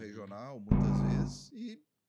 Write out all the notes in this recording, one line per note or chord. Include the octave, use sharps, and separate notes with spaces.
G#1 C#3 G3 B3